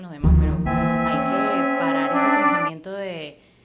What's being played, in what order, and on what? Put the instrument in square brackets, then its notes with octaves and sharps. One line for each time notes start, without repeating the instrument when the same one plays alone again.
[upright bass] D2 F3 [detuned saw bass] D#3
[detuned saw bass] E3 [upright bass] A#3 [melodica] C4 E5 G#5
[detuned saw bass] C#4
[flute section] D4